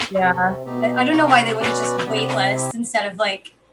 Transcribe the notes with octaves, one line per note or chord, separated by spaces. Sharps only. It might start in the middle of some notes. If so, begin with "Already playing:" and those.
C3 C#4 F#4 A4
B2 A3 C4 D#4 G4
C3 A#3 D4 F#4 A#4
B2 C#4 F#4 B4 D5
C3 B3 D4 G4
C4 E4 G4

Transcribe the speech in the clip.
Yeah. But I don't know why they wouldn't just wait list instead of like